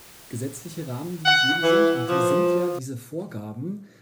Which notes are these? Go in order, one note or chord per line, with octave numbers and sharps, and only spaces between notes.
F#5
E3
F3